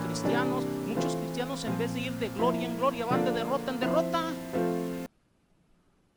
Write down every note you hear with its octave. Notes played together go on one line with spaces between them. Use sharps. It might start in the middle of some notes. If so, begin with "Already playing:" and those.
Already playing: A2 E3 A#3 D4
C3 E3 G3 A#3 D4
E3 A3 C4 F4
A#2 F3 C4
F3 A#3 E4
D3 F3 A#3 D4 F4
F3 C4 E4
F3 A3 C4 F4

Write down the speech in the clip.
cristianos, muchos cristianos en vez de ir de gloria en gloria van de derrota en derrota.